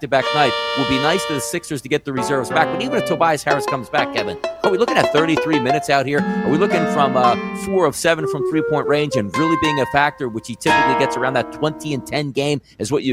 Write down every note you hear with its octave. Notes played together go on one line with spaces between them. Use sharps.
A#4 D5
F#3 A3
C3 B3 C4 C#5
D5
G#4
C5
C#4
G#4
E5
A#4
C4
E5
C#4
B4
A4
F5
F#3 G3 A#3 A4 G#5
D#4 F5 D#6
G4 C6
G4
F#4
A#4
A4
C5
C5 C6
A#5
A#3 D#4 E4 G#5 A#5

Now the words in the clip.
to back night. Would be nice to the Sixers to get the reserves back. But even if Tobias Harris comes back, Kevin, we looking at 33 minutes out here? Are we looking from uh, four of seven from three point range and really being a factor, which he typically gets around that 20 and 10 game, is what you